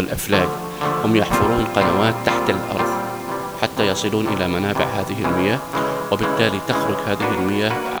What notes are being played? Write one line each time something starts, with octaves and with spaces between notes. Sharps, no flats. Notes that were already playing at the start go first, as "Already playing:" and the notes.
Already playing: D3 F3
D3 F3 A3
D3 F3 A3
A#2 G3 C4 F4
A#2 G3 C4 F4
A#2 G3 C4 F4
A#2 G3 C4 F4
C3 E3 G3
C3 E3 G3
C3 E3 G3
C3 E3 G3
C#3 E3 G#3
C#3 E3 G#3
C#3 E3 G#3
C#3 E3 G#3
A#3 D4 F#4 B4
A#3 D4 F#4 B4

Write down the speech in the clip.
الأفلاج هم يحفرون قنوات تحت الأرض حتى يصلون إلى منابع هذه المياه وبالتالي تخرج هذه المياه